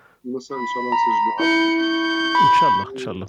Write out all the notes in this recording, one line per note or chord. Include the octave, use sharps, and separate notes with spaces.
B5
A#5
E4 G6 C#7
C#6 G6
B5